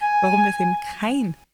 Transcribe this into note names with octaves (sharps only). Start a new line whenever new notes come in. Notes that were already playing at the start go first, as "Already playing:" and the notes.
Already playing: G#5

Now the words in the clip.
Warum das eben kein